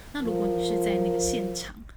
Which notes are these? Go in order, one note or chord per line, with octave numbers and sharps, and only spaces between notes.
F3 A#4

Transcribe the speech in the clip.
那如果你是在那个现场，